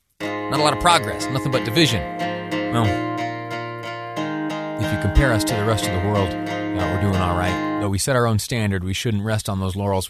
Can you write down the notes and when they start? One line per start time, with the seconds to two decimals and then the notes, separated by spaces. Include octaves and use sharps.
0.20 G#2 G#3 F4
0.54 G#2 G#3 F4
0.87 G#2 G#3 F4
1.19 G#2 G#3 F4
1.52 G#2 F3 A#3
1.86 G#2 F3 A#3
2.19 G#2 F3 A#3
2.51 G#2 F3 A#3
2.84 A#2 A#3 F4
3.17 A#2 A#3 F4
3.50 A#2 A#3 F4
3.83 A#2 A#3 F4
4.16 D#3 G#3 D#4
4.50 D#3 G#3 D#4
4.83 D#3 G#3 D#4
5.15 D#3 G#3 D#4
5.48 G#2 F3 A#3 D#4
5.82 G#2 F3 A#3 D#4
6.15 G#2 F3 A#3 D#4
6.46 G#2 F3 A#3 D#4
6.79 D#3 G#3 F4
7.13 D#3 G#3 F4
7.45 D#3 G#3 F4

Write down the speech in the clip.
Not a lot of progress, nothing but division. Well, if you compare us to the rest of the world, we're doing all right. Though we set our own standard, we shouldn't rest on those laurels.